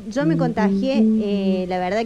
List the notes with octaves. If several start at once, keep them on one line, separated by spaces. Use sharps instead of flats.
E3
G3
A3
G3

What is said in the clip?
Yo me contagié, eh, la verdad